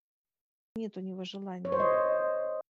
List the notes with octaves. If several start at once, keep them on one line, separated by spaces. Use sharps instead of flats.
C#5
C5
D#5